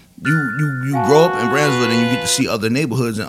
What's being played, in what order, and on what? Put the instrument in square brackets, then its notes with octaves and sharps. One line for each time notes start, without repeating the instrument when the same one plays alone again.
[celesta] F6 F#6 A6
[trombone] F#4 [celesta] F5 G#5 A5
[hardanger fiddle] F4 B4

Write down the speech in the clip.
you you you grow up in Brownsville and you get to see other neighborhoods and